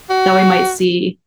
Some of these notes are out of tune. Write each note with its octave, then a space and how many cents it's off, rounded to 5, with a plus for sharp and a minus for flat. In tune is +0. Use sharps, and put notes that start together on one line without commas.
F#4 +25